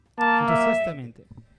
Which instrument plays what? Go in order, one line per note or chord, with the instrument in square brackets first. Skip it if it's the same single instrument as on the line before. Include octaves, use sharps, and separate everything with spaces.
[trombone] A#3 [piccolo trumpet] A5
[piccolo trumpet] E5